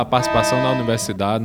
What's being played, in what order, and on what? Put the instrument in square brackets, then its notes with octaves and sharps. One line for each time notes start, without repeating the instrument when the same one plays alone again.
[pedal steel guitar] D#4 [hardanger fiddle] E4 D#5 [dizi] A5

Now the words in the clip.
a participação da universidade